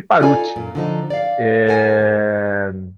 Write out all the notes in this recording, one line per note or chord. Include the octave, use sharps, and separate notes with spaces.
D#4 F4 A4 D5 G#5
F#2 A#2
D3 F3 D#4
D5 F5
G2 A#4 F#5 G#5
D#2 G#2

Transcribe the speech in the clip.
Paruti, é...